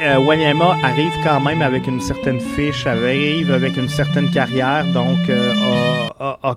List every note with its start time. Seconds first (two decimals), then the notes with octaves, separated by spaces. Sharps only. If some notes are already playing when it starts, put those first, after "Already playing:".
Already playing: A4
0.12 D#3
0.35 D#3
0.58 D#3
0.82 D#3
1.05 D#3
1.28 D#3
1.52 B2 A4
1.76 F#3
1.83 B4
2.00 C#4
2.15 C5
2.23 A#3
2.45 C#4 C#5
2.69 B2
2.93 F#3 D5
3.17 F#3
3.40 F3
3.64 C#4
3.86 D3
4.10 F3
4.34 A#3
4.57 C#4
4.81 F3
5.04 F3
5.28 G#3 D5
5.51 G#3
5.74 D#3 D#5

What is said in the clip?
euh, Wanyama arrive quand même avec une certaine fiche, arrive avec une certaine carrière, donc a,